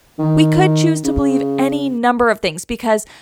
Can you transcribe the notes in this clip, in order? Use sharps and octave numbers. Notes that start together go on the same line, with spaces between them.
D#3
C#3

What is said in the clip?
We could choose to believe any number of things because